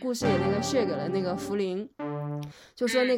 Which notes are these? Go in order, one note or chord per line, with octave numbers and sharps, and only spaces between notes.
A#1 G2 C#3 G4
D3